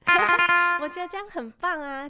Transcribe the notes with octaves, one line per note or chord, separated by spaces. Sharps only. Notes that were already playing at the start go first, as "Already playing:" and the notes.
F4
G#3
F4
F4
F4